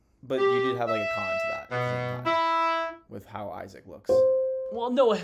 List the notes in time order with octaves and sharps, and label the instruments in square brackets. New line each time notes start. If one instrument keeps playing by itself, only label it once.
[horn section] G4
E5
B2
E4
[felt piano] C5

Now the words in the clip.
but you did have like a con to that at the same time with how Isaac looks. Well, no.